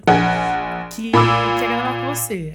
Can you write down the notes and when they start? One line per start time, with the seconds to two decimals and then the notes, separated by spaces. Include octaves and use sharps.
0.08 A#1 G#4 F#5
1.13 A#2 B5 D6 E6